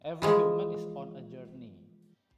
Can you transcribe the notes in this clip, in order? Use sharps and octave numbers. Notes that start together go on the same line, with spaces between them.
E3 F3 G#3